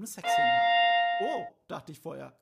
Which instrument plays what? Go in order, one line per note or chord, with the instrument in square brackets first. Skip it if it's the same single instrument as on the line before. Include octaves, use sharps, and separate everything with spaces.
[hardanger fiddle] F5 A#5